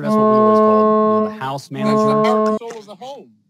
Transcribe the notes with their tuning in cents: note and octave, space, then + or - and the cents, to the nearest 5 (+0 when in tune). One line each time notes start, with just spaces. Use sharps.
A3 -35
A3 -35